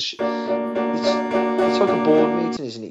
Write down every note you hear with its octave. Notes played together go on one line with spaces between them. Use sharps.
A#3 D4 F#4 D5
A#3 D4 F#4 D5
A#3 D4 F#4 D5
A#3 D4 F#4 D5
A#3 D4 F#4
A#3 D4 F#4
A#3 D4 F#4
A#3 D4 F#4